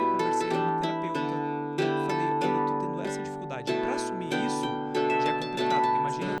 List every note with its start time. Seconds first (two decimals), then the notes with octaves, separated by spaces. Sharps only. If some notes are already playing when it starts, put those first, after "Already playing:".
Already playing: B2 G3 E4 B4
0.19 A4
0.41 A4
0.50 E3 A3 D4 G4
0.83 E4
1.15 D3 B3 D4
1.78 D3 B3 E4 G4
2.09 A4
2.41 G3 B3 D4 D5
3.04 G3 D4
3.67 B2 A3 E4 A5
4.31 D3 B3 D4 G5
4.63 G5
4.95 B2 A3 D4 A4
5.10 E5
5.26 A5
5.41 A5
5.57 B2 A3 D4 A5
5.70 B5
5.84 A5
6.21 D3 B3 D4